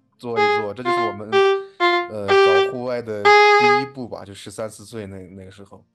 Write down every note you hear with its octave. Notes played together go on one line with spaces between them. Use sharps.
G#4
F4
G4
F4
G4
G#4